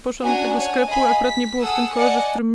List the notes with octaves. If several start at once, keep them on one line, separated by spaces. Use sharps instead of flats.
C#4 D4 F#4 F#5 G#5 A#5
C#5 F#5 G#5 A5
G#4 D#5 F5 G#5 B5
B6
G#4 A4 F#5 D#6 E6
D5 D#5 F#5 G#5 A5 C#7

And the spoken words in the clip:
poszłam do tego sklepu, akurat nie było w tym kolorze, w którym